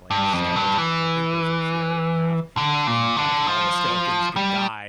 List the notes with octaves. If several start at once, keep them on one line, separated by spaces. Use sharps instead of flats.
G2
F2
G2
E3
D3
A#2
D3
F3
G3